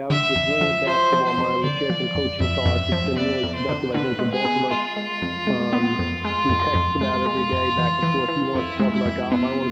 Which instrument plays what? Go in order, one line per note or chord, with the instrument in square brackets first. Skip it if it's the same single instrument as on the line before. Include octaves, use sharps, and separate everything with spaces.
[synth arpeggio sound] D3 [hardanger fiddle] E5
[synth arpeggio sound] F2
F3
[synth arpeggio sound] F3 [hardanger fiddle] C5
[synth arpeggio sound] F3
[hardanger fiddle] C5
[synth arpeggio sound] F2
[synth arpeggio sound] D3 [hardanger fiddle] D5
[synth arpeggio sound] F3
F2
[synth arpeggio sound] F2 [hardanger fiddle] E5
[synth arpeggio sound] F2
F3
[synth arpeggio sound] B3 [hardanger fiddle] D5
[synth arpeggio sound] F2
[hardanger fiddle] C5
[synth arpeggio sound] D3
[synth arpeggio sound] D3 [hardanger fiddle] B4
[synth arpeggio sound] G#3
[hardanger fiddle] G#4
[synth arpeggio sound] B3
[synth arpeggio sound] G#3 [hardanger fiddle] F4
[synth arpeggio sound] G#3
F2
G#3
B3
F2
[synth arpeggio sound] G#3 [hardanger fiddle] F4
[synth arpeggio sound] F2
F2
[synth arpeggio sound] G#3 [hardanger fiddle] F4
[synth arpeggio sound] G#3
F2
E3
E3
E3
[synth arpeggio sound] F2 [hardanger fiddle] E4
[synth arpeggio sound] G#3
[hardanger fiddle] E4
[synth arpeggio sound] F2
[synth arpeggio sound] B3 [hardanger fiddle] F4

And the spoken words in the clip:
obviously a brilliant basketball mind. We've shared some coaching thoughts. It's been really productive, I think, for both of us. Um, we text about every day back and forth. He wants to talk about golf. I want